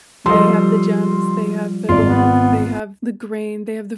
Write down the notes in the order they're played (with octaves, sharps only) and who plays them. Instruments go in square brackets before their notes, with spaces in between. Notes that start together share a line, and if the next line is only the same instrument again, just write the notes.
[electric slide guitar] F3 G3 [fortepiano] A4 D#5 [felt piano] C6
[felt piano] G#1 [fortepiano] F4 D5
[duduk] B3